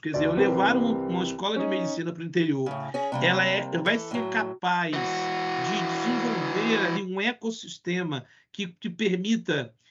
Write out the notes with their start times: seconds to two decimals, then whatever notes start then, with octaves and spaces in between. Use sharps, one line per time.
0.14 D2 D5
0.36 C2 E3 C4 G4 A#4
1.56 C#4 D#4
2.66 A2 C#3
2.94 C#4 G#4
3.12 C3 G3 A#3
3.86 E3 A4
4.11 A2 F#3
4.93 E3 F#4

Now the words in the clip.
Quer dizer, eu levar uma, uma escola de medicina para o interior, ela é, vai ser capaz de desenvolver ali um ecossistema que, que permita